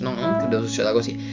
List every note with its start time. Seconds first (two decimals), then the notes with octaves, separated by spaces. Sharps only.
0.21 E4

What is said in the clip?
No, non credo succeda così,